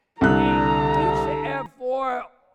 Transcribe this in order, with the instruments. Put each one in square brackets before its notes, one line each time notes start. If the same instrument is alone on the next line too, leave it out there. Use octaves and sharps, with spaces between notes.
[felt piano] C2 F#6 [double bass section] D3 [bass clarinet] A4 [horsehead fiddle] A#5